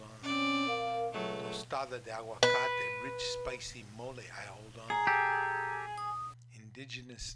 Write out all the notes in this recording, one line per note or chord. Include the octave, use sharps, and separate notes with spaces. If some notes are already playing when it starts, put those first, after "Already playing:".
C4 C#4 D5
A#4 F5
C#2 F#3 A3
B4
G#4 A#5
G4 A4
D#6